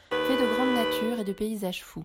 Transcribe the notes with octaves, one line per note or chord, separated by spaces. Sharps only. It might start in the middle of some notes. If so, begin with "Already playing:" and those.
D#2 B4